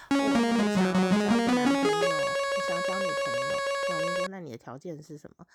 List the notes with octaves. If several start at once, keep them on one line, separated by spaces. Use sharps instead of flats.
C#4
A#3
G#3
F#3
F#3
G#3
A#3
B3
C#4
G#4
C#5